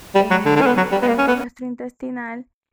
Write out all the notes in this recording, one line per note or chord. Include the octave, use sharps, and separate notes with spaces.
G3
F#3
D3
D3
C#4
B3
F#3
G3
B3
A#3
C#4
B3